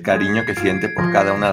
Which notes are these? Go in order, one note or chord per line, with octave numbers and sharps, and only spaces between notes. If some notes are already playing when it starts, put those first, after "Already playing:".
G#3 G#6
C7
F4 D7
C7
F3 A#6
C7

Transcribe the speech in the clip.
cariño que siente por cada una de